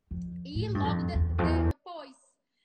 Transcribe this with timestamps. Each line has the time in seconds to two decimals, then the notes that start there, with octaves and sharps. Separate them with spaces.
0.11 F2
0.55 A2
0.75 G2
0.84 F2
1.14 E2
1.38 F2
1.43 E2